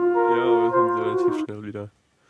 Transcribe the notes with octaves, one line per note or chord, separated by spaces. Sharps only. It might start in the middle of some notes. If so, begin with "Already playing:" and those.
Already playing: F4
A#4
F4
F4 C5
F#4
F#4
F4
D#4